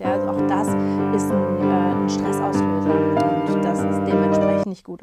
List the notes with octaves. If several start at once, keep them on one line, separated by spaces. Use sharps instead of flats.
G2 C5
D3 G3
G2
D3 G3
G2 C5
D3 G3
G2
D3 G3
G2
D#3 G3
G2 F5
D#3 G3
G2
D#3 G3
D#5
D5